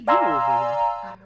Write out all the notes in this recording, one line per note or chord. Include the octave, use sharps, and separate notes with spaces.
D5 F5 G#5 A#5 C6 E6